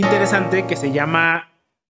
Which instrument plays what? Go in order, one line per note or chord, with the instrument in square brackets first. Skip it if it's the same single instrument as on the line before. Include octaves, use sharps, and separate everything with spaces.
[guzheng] A#2 C#4 F4 A4 D#5